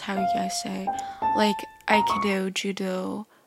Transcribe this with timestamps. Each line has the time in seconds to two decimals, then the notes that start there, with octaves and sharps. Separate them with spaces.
0.17 F5
0.87 G5
1.22 A5
1.93 A#5
2.10 C#6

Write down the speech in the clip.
How you guys say? Like Aikido, Judo,